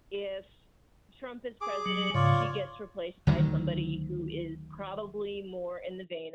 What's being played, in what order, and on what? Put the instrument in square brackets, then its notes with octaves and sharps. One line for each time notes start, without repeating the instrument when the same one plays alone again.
[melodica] G#4 D6
[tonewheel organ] F#3
[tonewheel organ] G#2 C#3 [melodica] F4 C#5 D5
[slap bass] D2 D#3 F#3